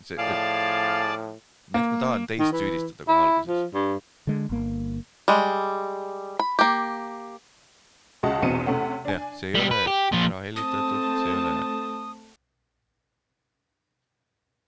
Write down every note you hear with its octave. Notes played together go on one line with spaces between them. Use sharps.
A2 F3 G#4 D5 F5 A5
A#3
D#3
E3
E4
F3
G2
D3 G#3
G1 A#3
G3 G#3
B5
A#3 G4
C#2 C#3 F#4 D#5 F#5 A5
A#1 E2 B2 C4 C#7 D#7
C3 A3 C#4 F#5
D4 G#5
G3 G#3
B4
G4
A#2 F3
A3 C4 A5 D#6